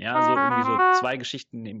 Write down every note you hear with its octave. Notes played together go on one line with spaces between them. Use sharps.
D#4
C#4
B3
C4
F#4